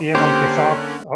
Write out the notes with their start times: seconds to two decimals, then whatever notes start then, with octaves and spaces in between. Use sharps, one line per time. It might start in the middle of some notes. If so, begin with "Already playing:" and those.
0.15 D3 A#3 C#4 G4 C5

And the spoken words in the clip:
jemand gesagt,